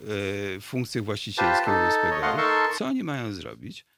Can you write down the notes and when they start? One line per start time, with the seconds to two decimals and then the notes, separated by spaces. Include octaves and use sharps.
1.38 F4 G4 B4 C5 A5
1.66 D#4 A4
2.11 C#5 D#5
2.22 A3 D#5 F5 F#5 C6
2.38 D#4 A4 A#4 A5 C6 C#6